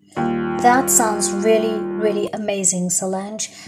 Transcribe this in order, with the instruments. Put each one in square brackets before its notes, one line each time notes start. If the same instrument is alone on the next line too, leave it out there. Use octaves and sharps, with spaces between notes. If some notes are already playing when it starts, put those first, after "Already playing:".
[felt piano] D#2 [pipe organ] G3 F4